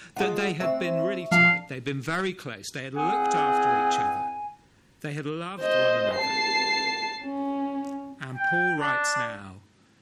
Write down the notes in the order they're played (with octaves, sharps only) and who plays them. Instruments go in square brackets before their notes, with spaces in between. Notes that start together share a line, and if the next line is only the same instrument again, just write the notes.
[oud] G#3 D4 F4 [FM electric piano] F#5
[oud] C4 D4 [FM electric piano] E5 C#6
[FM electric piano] F3 [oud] D4 [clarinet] F5
[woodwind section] E2 C4 G#4 F#5 G#5
[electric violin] C5 D#5
A5 C7
C#4
[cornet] G5
D4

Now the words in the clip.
that they had been really tight. They'd been very close. They had looked after each other. They had loved one another. And Paul writes now,